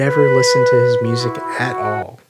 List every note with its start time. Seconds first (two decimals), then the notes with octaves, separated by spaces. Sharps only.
0.05 B4
1.01 F#4
1.20 E4
1.58 F#4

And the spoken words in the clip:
ever listened to his music at all.